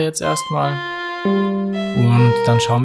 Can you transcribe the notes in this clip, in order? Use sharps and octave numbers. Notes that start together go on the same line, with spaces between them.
C6
F4
G3
E5
A#4